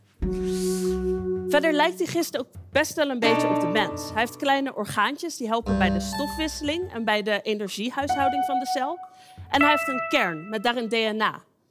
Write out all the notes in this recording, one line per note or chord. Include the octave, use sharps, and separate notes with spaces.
F#3 F#4
B2 D4 D#4 A4
G2
A5
F#5
E5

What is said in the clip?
Verder lijkt die gist ook best wel een beetje op de mens. Hij heeft kleine orgaantjes die helpen bij de stofwisseling en bij de energiehuishouding van de cel. En hij heeft een kern met daarin DNA.